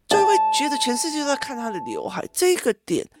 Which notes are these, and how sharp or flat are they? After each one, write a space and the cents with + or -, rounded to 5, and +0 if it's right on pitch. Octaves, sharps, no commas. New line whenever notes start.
A5 -10